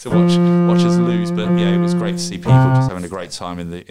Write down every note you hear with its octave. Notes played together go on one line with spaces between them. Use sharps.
F3
F3
C3